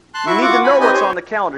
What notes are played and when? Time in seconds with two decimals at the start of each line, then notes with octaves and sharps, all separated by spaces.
0.14 A5 C6 F#6
0.27 E4 F#4 E5 C#6
0.42 F4 F#4 F#5 C#6 D6
0.64 G#5 B5
0.80 C4 D#4 G4 B4 D#5 G#5
0.93 C5 C#5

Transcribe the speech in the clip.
You need to know what's on the calendar.